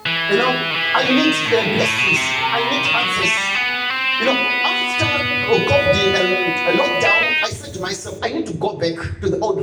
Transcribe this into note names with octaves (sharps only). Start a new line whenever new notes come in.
E3
D#3
E3
E3
D#3
A2
G2
A2
B2
D#3
C3
D#3
F#3
A3
G3
B3
C4
B3
E4
D#4